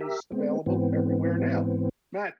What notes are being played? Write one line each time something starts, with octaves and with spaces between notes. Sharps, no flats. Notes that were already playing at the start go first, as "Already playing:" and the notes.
G4 A#4 E5
G#3 B3 C4
G#2 E3 B3 C4